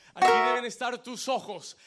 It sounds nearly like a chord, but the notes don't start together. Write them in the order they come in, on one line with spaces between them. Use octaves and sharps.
F#4 E5 A#4